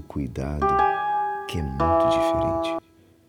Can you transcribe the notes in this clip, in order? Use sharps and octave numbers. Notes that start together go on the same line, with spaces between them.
G4
G#5
E3